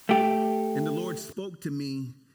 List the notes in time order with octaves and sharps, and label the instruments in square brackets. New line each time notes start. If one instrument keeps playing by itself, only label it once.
[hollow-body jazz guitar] A3 G4